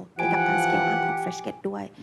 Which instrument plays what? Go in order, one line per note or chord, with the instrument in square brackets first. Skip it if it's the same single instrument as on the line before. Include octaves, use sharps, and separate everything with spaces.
[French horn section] E3 F3 [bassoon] G4 [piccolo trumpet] F#5 [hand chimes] G#5 D7